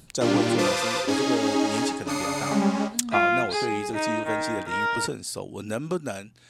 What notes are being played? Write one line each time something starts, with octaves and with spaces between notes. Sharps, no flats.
A#2 D#3 G3 D4 F4
B4 C5 F5 A5 D6 D#6
C#4 D#4 G#4 G#5
C#3 D4 D#6 C7 C#7
G3 G#3 C#4
F4
G#4
D#4
D#3
A#4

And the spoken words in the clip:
在问说，老师，我这个年纪可能比较大，好，那我对于这个技术分析的领域不是很熟，我能不能